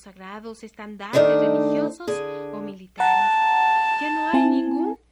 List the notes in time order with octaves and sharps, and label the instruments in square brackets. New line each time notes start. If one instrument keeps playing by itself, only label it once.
[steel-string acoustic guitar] D#3 A3 D4 D#4 G4 C5
D3 G#4
[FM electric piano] F#5 A#5 [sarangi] A5
[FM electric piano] C4 E4 G#5